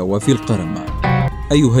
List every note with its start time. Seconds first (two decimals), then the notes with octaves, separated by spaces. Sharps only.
0.22 D#3
1.04 F2 C3 F#3 G3 C5 F5